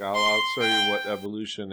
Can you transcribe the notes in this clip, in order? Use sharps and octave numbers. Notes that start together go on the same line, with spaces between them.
C6
G5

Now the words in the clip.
I'll, I'll show you what evolution